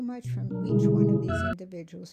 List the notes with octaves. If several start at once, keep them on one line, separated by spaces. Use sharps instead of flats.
B2
F#3 D4 A#4
B2 D3 G3 G#3 E4 G#4
F2 A#3 E5 E6 F#6 G#6